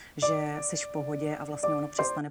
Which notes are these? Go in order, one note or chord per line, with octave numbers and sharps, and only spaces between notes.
D5 D6
D5 D6
C5 C6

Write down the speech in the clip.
že jsi v pohodě a vlastně ono přestane